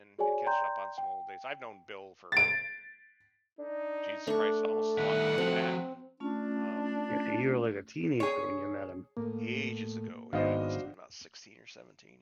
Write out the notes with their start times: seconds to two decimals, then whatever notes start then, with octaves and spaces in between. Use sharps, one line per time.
0.19 F#4 G#4 C#5 D5 G#5
0.46 D5 G5 A#5 C6 G6
0.98 G5
2.32 A6 D7
3.59 D4 D#4
4.27 A3 D4 C#6
4.98 D#3 G3 E5 F#5
5.38 F3 C4 F#4
6.20 A3 C#4 D4 F4
8.20 G#4 C#5
9.17 A2 A#3
10.33 G#1 G#2 B3 D4 F#4 C5 D#5 F5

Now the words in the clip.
and, and catching up on some old days. I've known Bill for Jesus Christ, almost as long as I known Pat. Um, Yeah, you were like a teenager when you met him. Ages ago. Yeah, I must have been about 16 or 17.